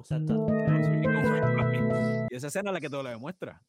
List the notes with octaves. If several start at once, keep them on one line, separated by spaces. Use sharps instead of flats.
D#3
A3
A3 D#5
D#3 E5
D#3
A3 C5
A3 B4
B2 E5
B2 E5
A3
E5
A3